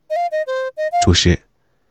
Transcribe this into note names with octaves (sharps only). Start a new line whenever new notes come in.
D#5
F5
D#5
C5
D#5
F5